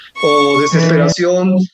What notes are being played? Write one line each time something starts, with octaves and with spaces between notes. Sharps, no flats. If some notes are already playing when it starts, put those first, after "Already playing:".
C#6
E3